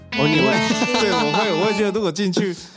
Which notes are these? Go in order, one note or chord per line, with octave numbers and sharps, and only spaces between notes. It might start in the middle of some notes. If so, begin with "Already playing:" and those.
A3 B3
A#3 E4
A3
D#4
A3 D4
B3
A#3
A3
G#3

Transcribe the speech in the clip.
哦，你会？对，我会，我会觉得如果进去，